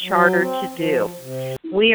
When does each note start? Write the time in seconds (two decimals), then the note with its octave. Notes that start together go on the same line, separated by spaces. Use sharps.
0.02 F#3
0.38 C4
0.74 F3
1.18 C3